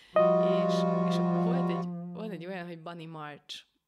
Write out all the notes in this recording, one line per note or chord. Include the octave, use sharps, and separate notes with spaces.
F3 G3 F4 F#4 D#5